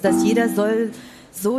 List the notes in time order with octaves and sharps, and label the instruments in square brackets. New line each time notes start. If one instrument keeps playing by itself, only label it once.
[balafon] G3 B3 E4 G5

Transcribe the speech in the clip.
dass jeder soll so